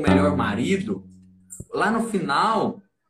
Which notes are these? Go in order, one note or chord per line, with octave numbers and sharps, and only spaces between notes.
F#2 D4